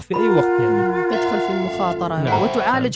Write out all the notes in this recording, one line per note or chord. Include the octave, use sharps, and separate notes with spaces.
F4 A#4 F#5 A#5 B5
E5 F5
G#1 F#2 A4
E4 C5 F#5 G5 A#5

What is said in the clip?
في أي وقت يعني تدخل في المخاطرة نعم. وتعالج